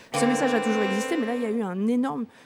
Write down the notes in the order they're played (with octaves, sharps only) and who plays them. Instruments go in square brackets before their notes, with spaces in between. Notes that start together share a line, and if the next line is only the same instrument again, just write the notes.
[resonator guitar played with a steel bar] D3 A#3 [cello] C4 [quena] B4 [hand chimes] G5